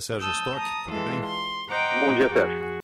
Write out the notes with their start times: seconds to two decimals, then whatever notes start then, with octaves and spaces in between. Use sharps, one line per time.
0.20 A5 D#6 E6 G6
0.56 A5 A#5 D#6
0.90 E3 G#3 F4 A4
1.26 C6
1.71 C5 D#5 F#5 G5 A#5 D6
2.31 F2 F#4 G#4